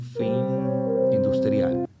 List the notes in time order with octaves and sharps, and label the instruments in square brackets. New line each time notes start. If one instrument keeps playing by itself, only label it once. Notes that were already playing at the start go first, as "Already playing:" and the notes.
[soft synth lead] A#4
[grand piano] G3 [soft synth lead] C5
[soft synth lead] C5
[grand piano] C4 [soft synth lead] C#5
[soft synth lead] A#4
[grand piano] C3 [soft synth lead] C5
[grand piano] C3
F4